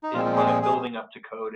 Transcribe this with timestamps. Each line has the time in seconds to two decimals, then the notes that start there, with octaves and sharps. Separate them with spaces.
0.03 D#4
0.13 A#2 F3 G#3 C4 F4
0.25 F4
0.36 G#4
0.46 G#4
0.62 G#4